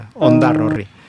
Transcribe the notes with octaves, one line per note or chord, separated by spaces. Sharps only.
D#3 D#4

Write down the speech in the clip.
ondar horri